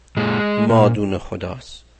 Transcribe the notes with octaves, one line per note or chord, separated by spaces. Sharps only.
A#2 G#3
A#2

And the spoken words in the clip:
مادون خداست.